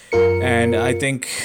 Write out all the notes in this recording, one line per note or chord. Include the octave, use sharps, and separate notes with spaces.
F#2 F4 A#4 C#7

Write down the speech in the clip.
and I think